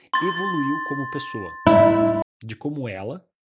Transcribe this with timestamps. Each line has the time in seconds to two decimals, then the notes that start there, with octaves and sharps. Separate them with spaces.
0.14 C6 A6
1.67 E4